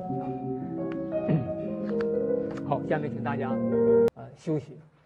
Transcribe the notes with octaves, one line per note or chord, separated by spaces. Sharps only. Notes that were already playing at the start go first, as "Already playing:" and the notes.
Already playing: F#3
C3
C3
C3
E3
G3 C#5
C3
G3 D#5
E3
E3 D#5
G#3
C5
G#3
A#4
G#3
C#3 B4
C5
E3 B4
C#3
E3
G3
A#2
A#2
G3
A#2 C5
G3
A#4
G3 A#4